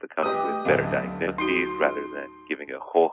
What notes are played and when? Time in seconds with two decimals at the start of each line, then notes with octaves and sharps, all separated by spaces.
0.23 A3 G4 B4 D#5 D#6
0.65 D2 A2 F#3 B3 D#5 F5
1.38 D#4 F#4 C6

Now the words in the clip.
to come up with better diagnoses rather than giving a whole